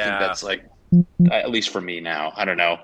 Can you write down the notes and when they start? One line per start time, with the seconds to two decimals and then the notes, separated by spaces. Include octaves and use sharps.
0.92 F3
1.19 F3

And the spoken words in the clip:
I think that's like, at least for me now, I don't know.